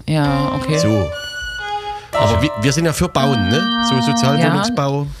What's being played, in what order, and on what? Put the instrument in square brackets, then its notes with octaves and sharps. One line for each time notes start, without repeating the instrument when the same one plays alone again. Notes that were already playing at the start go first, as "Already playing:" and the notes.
[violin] C4
D5
F#6
G#4
[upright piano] D5 E5 A#5 C6
[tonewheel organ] A#3 G6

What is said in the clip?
Ja, okay. So. Aber wir, wir sind ja für Bauen, ne? So Sozialwohnungsbau.